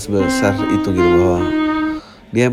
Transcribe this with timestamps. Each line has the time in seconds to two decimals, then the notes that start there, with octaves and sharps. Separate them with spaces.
0.19 C4
0.58 D#4
0.98 F4
1.38 D#4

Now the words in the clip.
sebesar itu gitu bahwa dia